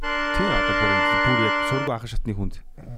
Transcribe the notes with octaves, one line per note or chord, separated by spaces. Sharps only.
D4 A#4 A5 C6 F#6